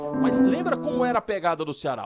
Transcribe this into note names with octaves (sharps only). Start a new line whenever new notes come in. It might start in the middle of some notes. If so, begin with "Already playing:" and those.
Already playing: D3
C4
B3
C4
E3 B3
B3